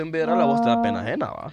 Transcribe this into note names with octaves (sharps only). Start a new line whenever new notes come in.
A#3